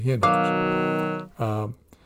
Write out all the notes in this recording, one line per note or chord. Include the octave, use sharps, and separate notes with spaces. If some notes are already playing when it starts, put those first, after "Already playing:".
B2 D#3 F#3 F5 D6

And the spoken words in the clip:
higiénicos. Ah,